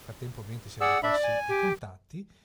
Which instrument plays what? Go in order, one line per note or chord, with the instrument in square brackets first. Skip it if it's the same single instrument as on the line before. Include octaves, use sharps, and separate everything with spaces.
[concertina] G#4 D5 E6 [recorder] F#5
[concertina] D4 E5 B5 [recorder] D5
[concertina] G#5
[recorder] G4